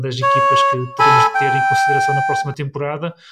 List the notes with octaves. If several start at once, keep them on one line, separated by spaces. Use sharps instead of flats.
C#5
A4 G#5 B5
G5